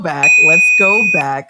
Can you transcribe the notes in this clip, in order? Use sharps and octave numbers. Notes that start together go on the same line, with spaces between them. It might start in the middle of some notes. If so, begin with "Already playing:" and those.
D#7